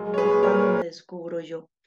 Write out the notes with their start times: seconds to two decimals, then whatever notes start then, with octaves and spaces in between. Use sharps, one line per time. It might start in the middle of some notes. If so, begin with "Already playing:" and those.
Already playing: A#2 F#3 G#3
0.14 C#5
0.18 A#2 G#4 B4
0.43 A#2 A#4 C#5